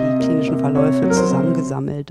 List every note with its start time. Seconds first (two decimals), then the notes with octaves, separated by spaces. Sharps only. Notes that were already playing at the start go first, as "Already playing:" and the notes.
Already playing: C3 D#5
0.20 A#3
0.47 C3
0.75 C3 C#5
1.02 F#3
1.10 A#4
1.17 C5
1.30 C3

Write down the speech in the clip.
die klinischen Verläufe zusammengesammelt.